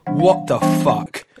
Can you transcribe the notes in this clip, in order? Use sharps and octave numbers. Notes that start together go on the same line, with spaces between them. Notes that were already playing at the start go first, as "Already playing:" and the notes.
E3 G3 B3 D4 F#5
F5
F#5
E3 G3 B3 D4 G5
F#5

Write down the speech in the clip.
What the fuck?